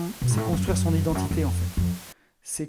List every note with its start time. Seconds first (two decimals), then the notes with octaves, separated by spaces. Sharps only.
0.22 B2
0.30 G#2
0.37 A2
0.53 F#2
0.68 F#2
1.10 F2
1.15 F#2
1.31 F2
1.77 F2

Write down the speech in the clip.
c'est construire son identité en fait. C'est